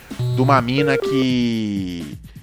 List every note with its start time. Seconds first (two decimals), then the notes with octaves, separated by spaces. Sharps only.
0.19 B2
0.78 A#4
1.02 G4